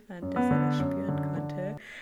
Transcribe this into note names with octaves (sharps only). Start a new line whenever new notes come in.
F#2
B3
D3
F#2
D3
D3